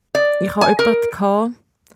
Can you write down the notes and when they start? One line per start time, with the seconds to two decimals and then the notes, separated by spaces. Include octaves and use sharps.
0.15 D5
0.61 G#5
0.79 A#4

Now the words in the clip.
Ich hatte jemanden, gehabt,